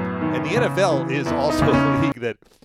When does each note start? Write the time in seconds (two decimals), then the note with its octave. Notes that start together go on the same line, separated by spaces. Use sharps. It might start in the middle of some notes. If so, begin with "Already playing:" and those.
Already playing: F#2 A2 B3
0.21 D#3
0.57 C#3
0.91 E3
1.26 E2 E4
1.49 D#4
1.62 C#3
1.73 C#4